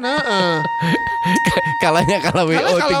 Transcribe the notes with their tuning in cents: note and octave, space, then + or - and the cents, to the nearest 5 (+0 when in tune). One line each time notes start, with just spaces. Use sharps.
A#5 -5